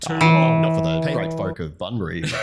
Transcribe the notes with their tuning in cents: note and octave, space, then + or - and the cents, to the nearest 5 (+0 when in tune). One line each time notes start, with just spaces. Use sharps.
E3 -25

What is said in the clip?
Two Ah, not, not for the Pete- great folk of Bunbury.